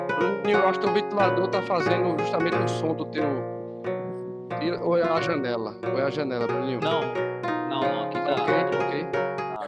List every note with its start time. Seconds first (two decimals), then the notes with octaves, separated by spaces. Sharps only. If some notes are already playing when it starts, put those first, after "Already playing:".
Already playing: C#3 F3
0.09 B4
0.21 A#4
0.45 G#4
0.53 C#3 F#3 F#4
0.86 G#4
1.20 A#2 F#3 B4
1.53 A#4
1.80 F#4
1.86 A#2 F3 G#4
2.18 G#4
2.40 F#4
2.52 A#2 F3 G#4
3.18 A#2 F3
3.84 B2 F#3
4.50 A#2 F3
5.04 F4
5.16 A#2 F#3 F#4
5.83 A#2 F#3
6.41 A#4
6.49 B2 F#3 G#4
6.82 G#4
6.91 A#4
7.01 G#4
7.15 B2 F#3 A#4
7.43 D#4 F4
7.81 C#3 F3 F4
8.15 F4
8.37 G#4
8.48 C#3 F3 F#4
8.72 A#4
8.80 G#4
9.13 C#3 F#3 A#4
9.38 G#4